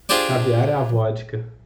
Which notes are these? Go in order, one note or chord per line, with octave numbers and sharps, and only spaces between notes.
D4 F4 G4 G#4 C5 D5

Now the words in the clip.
Caviar é a vodka.